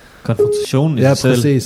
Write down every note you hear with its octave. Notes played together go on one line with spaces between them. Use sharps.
G#4